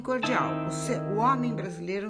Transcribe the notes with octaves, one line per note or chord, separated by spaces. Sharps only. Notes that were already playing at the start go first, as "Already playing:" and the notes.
D#3 C4 D#4 E4 A5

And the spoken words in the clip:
cordial, o, se, o homem brasileiro